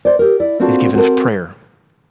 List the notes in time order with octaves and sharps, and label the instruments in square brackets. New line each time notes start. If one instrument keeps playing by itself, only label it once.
[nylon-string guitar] C5 D5
G4 A#4
E4 D5
A#3 C4 D4 F4 F#4 A4
C4 F#4 A4 A#4